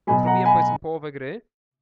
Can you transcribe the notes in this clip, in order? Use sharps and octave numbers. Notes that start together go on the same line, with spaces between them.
B2 F#3 G#5 B5
F#5 A#5
G#5 B5